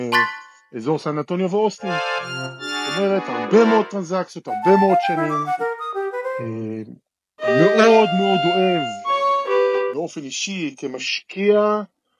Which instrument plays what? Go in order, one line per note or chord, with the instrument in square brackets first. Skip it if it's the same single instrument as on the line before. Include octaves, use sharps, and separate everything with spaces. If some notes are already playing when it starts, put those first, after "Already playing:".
[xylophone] A5 C6 C#6 F#6 A6 B6
[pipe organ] A4 C5 D5 F5 G#5
C3 F3 F6
D4 F#4 G#4 F6 A6
B3 D4 F#4 G#4
E4 F#4 A4 A#4 C5 D5
[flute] F#5
A5
F5
G5
E4
D6
F#5
A#4
D#6
G4
B4
C5
[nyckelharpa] G4 D#5
F5
C#5 C#6
G4 B4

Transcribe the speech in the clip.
באזור סן אנטוניו ואוסטין. זאת אומרת, הרבה מאוד טרנזקציות, הרבה מאוד שנים, אה, מאוד מאוד אוהב באופן אישי כמשקיע